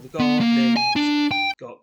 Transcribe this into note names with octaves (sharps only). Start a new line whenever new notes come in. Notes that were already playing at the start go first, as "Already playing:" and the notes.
B3
A#3
G#5
D4
G5